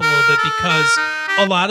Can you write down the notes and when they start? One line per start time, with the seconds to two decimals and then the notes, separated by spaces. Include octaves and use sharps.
0.01 A#4
0.38 A4
0.69 A#4
0.96 D#4
1.28 G4